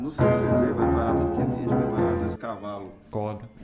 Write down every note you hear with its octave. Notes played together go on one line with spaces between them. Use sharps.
B1 B2 G#3
B1 B2 G#3
D#2 C#3 F3 G#3
D#2 C#3 F3 G#3
C#2 B2 G#3
C#2 B2 G#3
F1 F2 F3